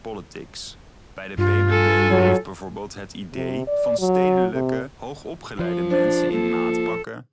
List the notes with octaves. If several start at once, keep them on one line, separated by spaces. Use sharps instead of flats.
G2 F4
A4 G#5
F#3
C3
D5
F#3
C3
F3
D4 C5
A#3 A4